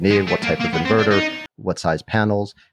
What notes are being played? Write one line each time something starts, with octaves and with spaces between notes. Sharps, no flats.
G#3
A3
A#3
A#3
B3
C4
D4
D#4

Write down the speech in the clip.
need, what type of inverter, what size panels